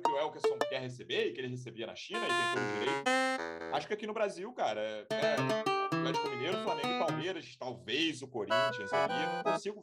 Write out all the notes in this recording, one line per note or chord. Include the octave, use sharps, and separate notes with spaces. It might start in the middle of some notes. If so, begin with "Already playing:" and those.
A#5
A4
D5
F4
F4
G#2
C#3
C4
E2
E2
A3
A3
C3
A3
G4
E3
A#4
G#4
A3
A#4
B3
D#3
C#5 E5 B5 E6 F#6
B4
C#3 D5 E5 F#5 G#5 B5
F3 B4 G5 F#6
E3 D#4 E5 G#5 D#6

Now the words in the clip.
que o Elkson quer receber e que ele recebia na China e tem todo o direito. Acho que aqui no Brasil, cara, né, Atlético Mineiro, Flamengo e Palmeiras, talvez o Corinthians ali, não consigo